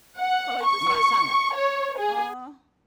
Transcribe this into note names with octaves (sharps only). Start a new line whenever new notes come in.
F#5
C#6
C#5
G#4